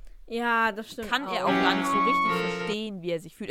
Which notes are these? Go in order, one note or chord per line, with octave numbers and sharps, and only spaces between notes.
E3 F#3 C#4 G4
C#6
F3 A4 A#4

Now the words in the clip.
Ja, das stimmt. kann er auch gar ja. nicht so richtig verstehen, wie er sich fühlt.